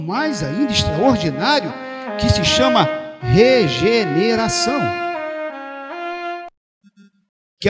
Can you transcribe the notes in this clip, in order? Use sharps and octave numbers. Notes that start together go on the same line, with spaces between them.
G#3
G#3
C4
G#3
D#4
F#4
F4
F#4
F4
D#4
C#4
F4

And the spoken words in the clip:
mais ainda extraordinário que se chama regeneração, que